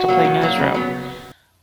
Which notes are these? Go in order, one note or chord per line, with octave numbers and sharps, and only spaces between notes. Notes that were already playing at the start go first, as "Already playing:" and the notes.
Already playing: F#4
F#3 A#3
D#3
F#3 A#3
C#3
F#3 B3